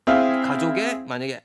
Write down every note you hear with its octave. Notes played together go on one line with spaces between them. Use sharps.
C4 E4 G#4 F5